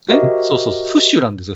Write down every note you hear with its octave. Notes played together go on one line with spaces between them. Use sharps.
F#4 G4 A#4 C5 D#5 E5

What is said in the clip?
え？そうそうそう、フッシュランですよ。